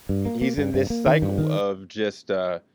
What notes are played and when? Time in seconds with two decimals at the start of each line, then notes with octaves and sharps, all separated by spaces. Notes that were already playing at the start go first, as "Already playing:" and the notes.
0.09 G2
0.26 A#3
0.42 A#3
0.58 G2
0.74 G2
0.90 A#3
1.06 D#3
1.22 G2
1.38 D#3